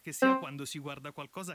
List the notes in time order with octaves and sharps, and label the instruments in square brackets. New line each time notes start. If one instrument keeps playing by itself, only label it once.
[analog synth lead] C4